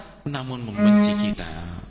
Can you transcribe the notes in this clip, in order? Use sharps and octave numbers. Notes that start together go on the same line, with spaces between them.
G#3